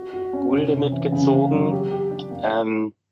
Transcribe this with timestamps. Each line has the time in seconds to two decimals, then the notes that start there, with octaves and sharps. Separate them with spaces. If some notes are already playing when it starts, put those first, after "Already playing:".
Already playing: F#4
0.14 F#4
0.33 C#4
0.52 C3
0.73 C3
0.92 E3
1.12 C#3
1.32 A#3
1.52 F#3
1.71 G4
1.91 G4
2.11 D4
2.31 A#3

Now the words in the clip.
Gulde mitgezogen ähm,